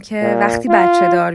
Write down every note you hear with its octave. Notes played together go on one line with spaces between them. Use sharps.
A#2
F4